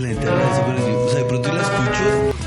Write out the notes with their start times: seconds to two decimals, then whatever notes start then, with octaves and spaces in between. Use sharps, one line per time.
0.09 D3
0.16 C#3
0.25 D3 F3
0.35 C#3 F#3
0.50 C#3
0.62 C3
0.77 B2
1.44 G3
1.59 G3
1.71 G3
1.86 G#3
1.99 C3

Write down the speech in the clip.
la gente habla de eso, pero yo, o sea, de pronto la escucho.